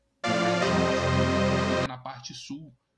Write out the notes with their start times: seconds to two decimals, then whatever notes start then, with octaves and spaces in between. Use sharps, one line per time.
0.24 A2 F3 D5 F5
0.61 F2 C3 G3 C5 D#5